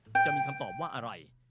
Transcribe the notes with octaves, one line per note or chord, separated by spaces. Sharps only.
G5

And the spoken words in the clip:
จะมีคำตอบว่าอะไร